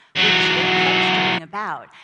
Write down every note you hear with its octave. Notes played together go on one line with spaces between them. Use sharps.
E2 F#3